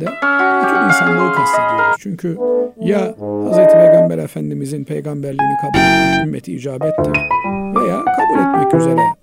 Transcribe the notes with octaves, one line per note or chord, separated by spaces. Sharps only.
E5
C#4
F#4
G4
F#5
F5
G#4
C6
B5
D#5
A#4
A3 B3 D4 B4
A3
G#2
D4 E4 G#4 A4 D#5
G#5
F#1 F#2 E4 G5
D#5
D2
D#7
B5
G3
D6
F#5
A5
C#4
G4
E3
A#5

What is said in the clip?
de bütün insanlığı kastediyoruz. Çünkü ya Hazreti Peygamber Efendimizin peygamberliğini kabul etmiş ümmeti icabettir veya kabul etmek üzere